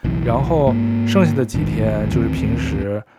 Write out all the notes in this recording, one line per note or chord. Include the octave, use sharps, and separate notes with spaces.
F#1 B1 E3
G#2 A#3
F1 A#1 G#2 D#3
A1 D2 D#3 C4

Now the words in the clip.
然后剩下的几天就是平时